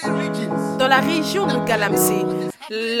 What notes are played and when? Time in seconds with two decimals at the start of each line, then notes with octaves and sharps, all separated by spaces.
0.03 E3 G#3 C#4
0.49 E3 G#3 C#4
0.96 E3 G#3 C#4
1.42 E3 G#3 C#4
1.88 D#3 F#3 B3 D#4 F#4